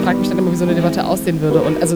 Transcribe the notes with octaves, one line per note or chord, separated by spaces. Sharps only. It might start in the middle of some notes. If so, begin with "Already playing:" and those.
Already playing: D#3 G3 B3
E3 G#3 C4
A#3 D#4 F#4 B4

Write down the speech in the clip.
frage mich dann immer, wie so eine Debatte aussehen würde. Und also